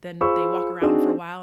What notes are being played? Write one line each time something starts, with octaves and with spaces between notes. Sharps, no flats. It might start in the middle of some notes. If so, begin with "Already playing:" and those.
F4 G#4 C5 B5 C#6 E6
C4 D4 D#4 F#4 G#4 C5